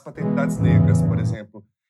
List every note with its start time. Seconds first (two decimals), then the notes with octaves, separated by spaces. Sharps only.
0.17 B2 E3 G#3
0.55 A1 E2 G#2 C#3 E3
1.00 G2 A#2